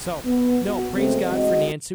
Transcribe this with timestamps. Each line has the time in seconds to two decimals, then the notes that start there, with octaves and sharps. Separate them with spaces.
0.24 B3
0.65 F#4
0.94 C#3 G#3 A3 C4
1.24 E3 G#3 F#4 D#5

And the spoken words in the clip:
So, no, praise God for Nancy.